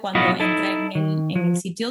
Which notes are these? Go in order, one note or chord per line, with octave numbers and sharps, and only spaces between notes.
B1 A2 F4 F#4 D#5 B5
D#4 E4 A4
D#3
F3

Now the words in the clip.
cuando entra en el, en el sitio